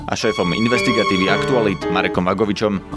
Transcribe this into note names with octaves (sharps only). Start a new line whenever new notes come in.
C#6
G3 D7
D3 G#3
D#4 G#4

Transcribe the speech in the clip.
A šéfom investigatívy Aktualit Marekom Vagovičom.